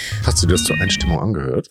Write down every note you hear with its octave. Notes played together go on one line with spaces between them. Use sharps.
G#2
D#2
F#2
A#3
D#3
G3
C#2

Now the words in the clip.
Hast du das zur Einstimmung angehört?